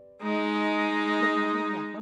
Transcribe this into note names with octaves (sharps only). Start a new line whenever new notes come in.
G#3 D#4